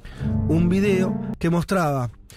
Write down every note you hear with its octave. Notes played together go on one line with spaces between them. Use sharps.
G1 C#2 G2 B2 D3 A3
A#2 C#3 G3 A3 A#3